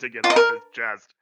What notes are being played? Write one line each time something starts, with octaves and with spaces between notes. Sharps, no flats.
F4
D#5
A#4